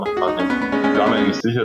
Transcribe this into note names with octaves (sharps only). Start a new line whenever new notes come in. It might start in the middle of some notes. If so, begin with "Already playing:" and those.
G#4
F#4
D#4
C#4
B3
B3
G#3 C#4
G#3 C#4
G#3 C#4
B3 D#4
G#3 C#4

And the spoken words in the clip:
noch dran hängt. Ich war mir eigentlich sicher,